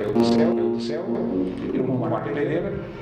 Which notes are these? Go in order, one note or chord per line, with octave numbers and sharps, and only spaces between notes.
A#2
A#2
F#2
E3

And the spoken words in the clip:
Eu do céu, eu do céu, irmão Marco Pereira.